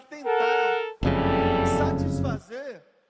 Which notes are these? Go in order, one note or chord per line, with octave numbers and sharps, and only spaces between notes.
A4 A#4 F#5
F#1 F2 C#3 E3 G3 A4